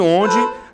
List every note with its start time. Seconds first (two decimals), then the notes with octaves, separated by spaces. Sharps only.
0.20 C5
0.24 B4
0.27 A4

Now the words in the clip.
onde